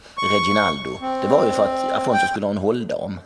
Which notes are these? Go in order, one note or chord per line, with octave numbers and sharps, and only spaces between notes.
C#6
C4
G5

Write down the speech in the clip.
Reginaldo, det var ju för att Afonso skulle ha en hålldam.